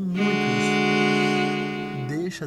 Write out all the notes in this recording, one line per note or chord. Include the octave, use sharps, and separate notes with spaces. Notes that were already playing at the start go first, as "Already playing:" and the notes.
D3 G#3 F#4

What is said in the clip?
muito isso. Deixa